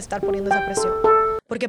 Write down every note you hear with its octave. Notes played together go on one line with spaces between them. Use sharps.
G4
G5
A4
A4